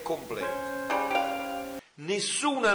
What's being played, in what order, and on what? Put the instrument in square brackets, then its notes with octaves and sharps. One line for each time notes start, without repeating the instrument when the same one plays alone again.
[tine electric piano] C#4 C5 G#6
[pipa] C#3 G3
G4 F5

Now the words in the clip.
complete. Nessuna